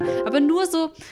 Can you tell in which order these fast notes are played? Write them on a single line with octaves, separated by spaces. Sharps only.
F4 G4 C5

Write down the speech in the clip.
Mhm. Aber nur so,